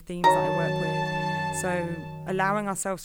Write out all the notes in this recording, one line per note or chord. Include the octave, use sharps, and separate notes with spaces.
F#2 D#3 F#4 C#5 A5 A#5